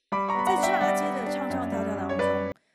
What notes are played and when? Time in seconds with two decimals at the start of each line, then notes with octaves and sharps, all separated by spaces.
0.12 G3 B5 D6
0.29 A#5 C#6
0.35 B3 B5
0.47 F#5 A#5
0.58 D4
0.63 E5 G5
0.81 G3 D5 F#5
1.03 B3
1.27 D4
1.50 F#2
1.72 G3
1.96 F#2
2.09 C#5
2.18 F#2 B4 D5